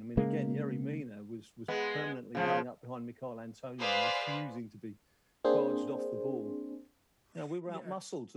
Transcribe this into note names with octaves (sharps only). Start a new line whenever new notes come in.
C#3 G#3 A#3
G#3 B3
C#3 F3
G#4 B4 C5 D5 F5
A#3 C4 D4 G#4 C5